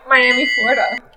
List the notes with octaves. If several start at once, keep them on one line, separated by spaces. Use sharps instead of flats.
B6
C7
F#7